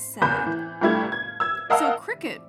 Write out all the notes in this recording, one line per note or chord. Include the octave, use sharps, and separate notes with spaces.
F#1 E2 B5 G6
E3
G1 D3 G3 A3 E4 G#6
G#6
E6 G#6
A#4 D#5 F5 F#5 A5 E6